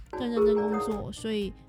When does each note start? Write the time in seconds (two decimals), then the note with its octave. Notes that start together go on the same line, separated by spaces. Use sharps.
0.13 D#4 F#4 C#5 D5 G#5 A5
0.36 F4 G#4 A#4 C5 C#6 E6
0.56 C#4 D#4 D5 F5 G#5 A#5
0.71 E4 A#4 C#5 F5 F#5 D#6